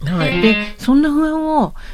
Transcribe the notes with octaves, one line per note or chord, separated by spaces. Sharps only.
C4
F3
G#3